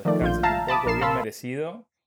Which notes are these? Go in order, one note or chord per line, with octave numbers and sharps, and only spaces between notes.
D#3 F3 A3 D5
A#1 F4 G6
E5 F5 A5 A#5
A5 B5 D6 D#6
A#1 A#4 A5 C7 E7
F5 A5 B5 C6 E6